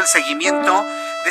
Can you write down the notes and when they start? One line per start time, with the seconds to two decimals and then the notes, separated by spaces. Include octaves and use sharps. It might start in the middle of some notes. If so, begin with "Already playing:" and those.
Already playing: E5
0.45 D4 E5